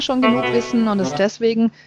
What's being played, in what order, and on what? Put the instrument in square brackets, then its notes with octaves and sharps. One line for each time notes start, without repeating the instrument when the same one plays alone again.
[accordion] B2 [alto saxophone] A3
[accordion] C3
[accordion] B2 [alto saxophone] B3
[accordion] C3
D3